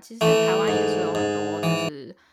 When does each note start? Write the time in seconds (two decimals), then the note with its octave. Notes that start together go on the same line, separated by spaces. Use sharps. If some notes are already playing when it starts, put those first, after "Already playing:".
0.21 E3 A3
0.68 G#2
1.15 G#2
1.63 E3